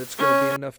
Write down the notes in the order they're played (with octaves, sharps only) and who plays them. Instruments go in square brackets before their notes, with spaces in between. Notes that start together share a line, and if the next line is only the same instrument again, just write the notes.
[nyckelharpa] C#4